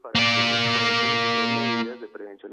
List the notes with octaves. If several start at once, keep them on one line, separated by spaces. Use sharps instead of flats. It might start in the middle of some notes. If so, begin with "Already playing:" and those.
A#3 D5